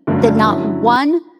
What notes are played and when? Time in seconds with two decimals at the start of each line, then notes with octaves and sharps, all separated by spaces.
0.07 G2 D3 F#3 A3 C#4
0.46 D3 F#3 C#4 E4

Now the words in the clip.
that not one